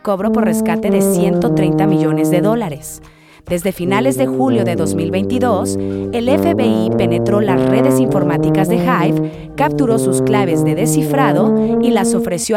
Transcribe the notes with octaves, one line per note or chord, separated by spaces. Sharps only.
A3
G3
F3
D#3
C3
C3
A#2
G2
G2
A2
A#2
C3
D3
D#3
F3
D#3
D3
C3
D#3
D#3
D3
A3
A#3
A#3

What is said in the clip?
cobro por rescate de 130 millones de dólares. Desde finales de julio de 2022, el FBI penetró las redes informáticas de Hive, capturó sus claves de descifrado y las ofreció